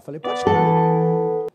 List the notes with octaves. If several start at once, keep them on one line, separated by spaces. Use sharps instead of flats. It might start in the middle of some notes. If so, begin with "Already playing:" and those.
B3 D5
E3 A4